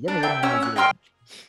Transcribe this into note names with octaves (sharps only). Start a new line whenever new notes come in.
D4
E5 G5
C#4 E6
F#6
D#5 G5 C6 F6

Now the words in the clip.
ya me dieron ganas de ir a la mole.